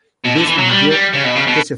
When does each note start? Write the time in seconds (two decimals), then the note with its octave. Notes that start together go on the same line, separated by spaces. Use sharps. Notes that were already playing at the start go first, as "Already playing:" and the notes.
0.25 B2
0.36 D3
0.47 E3
0.58 F#3
0.69 G3
0.91 G3
1.13 C#3
1.24 B2
1.36 C#3
1.47 B2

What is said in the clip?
y desmintió que se